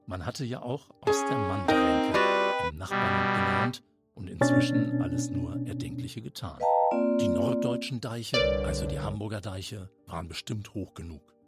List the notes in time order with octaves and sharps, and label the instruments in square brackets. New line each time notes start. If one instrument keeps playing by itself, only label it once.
[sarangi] C#4 [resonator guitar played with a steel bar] G#4
[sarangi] C4 [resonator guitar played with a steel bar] D#4 A#4 [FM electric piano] D#5 G5
[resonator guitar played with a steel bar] G3 F4 F#4 [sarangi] B4
[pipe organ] B2 G3
[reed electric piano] B2 B3 C#4 D4 A6
[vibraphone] B4 D#5 F5 G5 A5 A#5
A#3 C4 F4 D5
[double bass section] C2 D3 [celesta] A#4 B4 C#5 [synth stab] D5